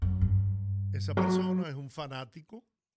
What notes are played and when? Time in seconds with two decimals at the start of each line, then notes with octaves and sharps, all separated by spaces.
0.02 F#2
0.21 G2
1.17 F#3